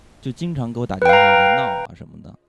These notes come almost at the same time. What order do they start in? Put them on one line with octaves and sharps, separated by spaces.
B4 G5 F5 A#5